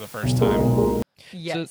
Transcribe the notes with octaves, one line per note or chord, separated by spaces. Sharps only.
B1
A#2 G#3 D#4 A#4
B1
A#2 G#3 D#4 A#4